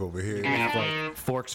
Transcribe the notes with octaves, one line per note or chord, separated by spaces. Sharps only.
C#3
A#2
D4
D#3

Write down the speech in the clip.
over here. you're gonna have like forks